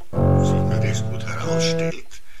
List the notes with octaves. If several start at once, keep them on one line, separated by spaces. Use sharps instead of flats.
F#1
A2
E3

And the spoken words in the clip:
sich möglichst gut herausstellt.